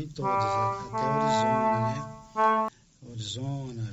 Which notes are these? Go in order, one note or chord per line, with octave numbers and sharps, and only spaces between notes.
G3
A3
A3